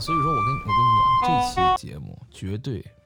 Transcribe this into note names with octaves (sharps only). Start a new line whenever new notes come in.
D6
C6
B3
F#4